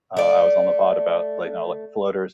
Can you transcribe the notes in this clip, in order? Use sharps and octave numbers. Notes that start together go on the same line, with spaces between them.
A3 D5